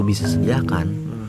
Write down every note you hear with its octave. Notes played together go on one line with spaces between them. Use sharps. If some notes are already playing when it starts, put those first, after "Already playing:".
E2
E3